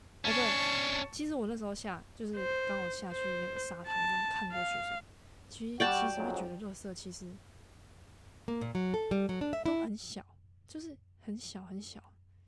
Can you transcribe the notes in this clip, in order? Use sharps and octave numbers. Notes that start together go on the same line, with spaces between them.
C#4 D4 A5 C#6
C5
C5
A5
F5
G3 F#4 D5 G5 A5
F2 G#2 F#3
A#3
A#2
F#3
A4
G3
F#3
D4
E5
E4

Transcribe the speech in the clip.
哦对，其实我那时候下就是刚好下去那个沙滩，这样看过去的时候，其实其实会觉得垃圾其实都很小，就是很小很小，